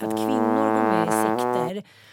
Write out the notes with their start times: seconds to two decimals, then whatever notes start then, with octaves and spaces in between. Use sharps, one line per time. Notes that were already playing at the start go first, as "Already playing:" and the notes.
Already playing: A2
1.07 A2
1.35 B2